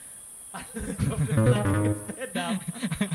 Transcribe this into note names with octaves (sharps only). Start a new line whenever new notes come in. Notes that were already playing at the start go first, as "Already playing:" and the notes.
A2
B2
G#3
G2
G#2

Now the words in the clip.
ke sepeda